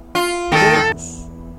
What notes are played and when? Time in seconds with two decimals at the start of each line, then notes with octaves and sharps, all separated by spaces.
0.15 F4
0.52 D#3 A4